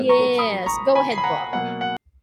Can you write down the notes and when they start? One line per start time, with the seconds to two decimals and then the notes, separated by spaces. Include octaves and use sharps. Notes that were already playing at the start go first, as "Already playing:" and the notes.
Already playing: A#2 F#3 A#3
0.09 A#5 C#6
0.38 B5 D#6
0.66 A#5 C#6
0.95 G#5 B5
1.18 B5
1.24 F#5 A#5
1.53 B2 F#3 A#3 F#5
1.81 F#5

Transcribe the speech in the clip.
Coach. Yes, go ahead po.